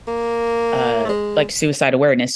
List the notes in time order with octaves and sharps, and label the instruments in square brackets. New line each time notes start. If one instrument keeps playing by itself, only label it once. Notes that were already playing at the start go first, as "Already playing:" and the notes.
[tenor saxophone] A#3
A3
G#3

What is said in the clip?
uh, like suicide awareness.